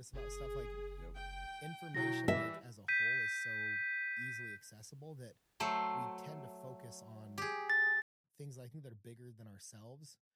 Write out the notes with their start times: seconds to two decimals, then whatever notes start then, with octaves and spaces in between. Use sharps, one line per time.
0.13 F#1 G#4
1.16 G5
1.95 B2 F#3 E4 G5 A#6
2.28 E3 G3 E5
2.88 G6 B6 D#7
5.60 F#3 A3 C5
7.38 G4 G#4
7.70 A6